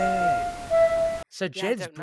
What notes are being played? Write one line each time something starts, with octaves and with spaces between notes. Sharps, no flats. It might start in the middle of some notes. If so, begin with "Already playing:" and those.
Already playing: F5
E5